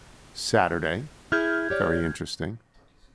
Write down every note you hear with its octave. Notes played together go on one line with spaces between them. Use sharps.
E4 G#4 F6 G6 G#6
G4 C#5 D5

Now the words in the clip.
Saturday. Very interesting.